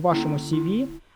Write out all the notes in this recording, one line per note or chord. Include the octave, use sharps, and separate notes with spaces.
D3 A#3 C#4 E4
E4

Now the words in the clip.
вашому CV,